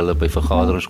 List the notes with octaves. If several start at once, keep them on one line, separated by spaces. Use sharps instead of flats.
D2
D2
B3